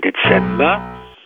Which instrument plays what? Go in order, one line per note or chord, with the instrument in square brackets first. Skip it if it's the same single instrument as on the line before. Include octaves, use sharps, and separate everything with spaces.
[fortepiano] B1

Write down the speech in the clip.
Dezember